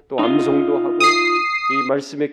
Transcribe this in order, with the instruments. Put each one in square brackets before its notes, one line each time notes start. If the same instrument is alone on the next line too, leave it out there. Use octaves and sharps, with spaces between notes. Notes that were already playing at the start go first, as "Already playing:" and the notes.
[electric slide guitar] D#4 F4
[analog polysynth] D#6 C7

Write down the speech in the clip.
또 암송도 하고 이 말씀의